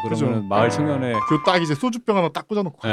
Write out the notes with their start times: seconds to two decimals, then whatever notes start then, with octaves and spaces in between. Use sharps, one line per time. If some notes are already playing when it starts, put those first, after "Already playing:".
Already playing: A5
0.54 G#2 E3 B3 D4
1.14 C6
1.21 D6
1.28 C6
1.44 B5